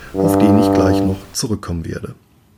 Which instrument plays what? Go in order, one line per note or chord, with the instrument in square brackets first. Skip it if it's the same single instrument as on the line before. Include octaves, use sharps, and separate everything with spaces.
[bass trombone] G2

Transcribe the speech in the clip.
auf den ich gleich noch zurückkommen werde.